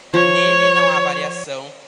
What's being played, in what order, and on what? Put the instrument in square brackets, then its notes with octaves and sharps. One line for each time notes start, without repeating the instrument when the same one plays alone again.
[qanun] F3 [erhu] C#5